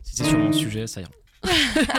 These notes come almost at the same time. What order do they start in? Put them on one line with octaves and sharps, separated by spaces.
D3 D#4 E3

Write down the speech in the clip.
Si c'est sur mon sujet, ça ira.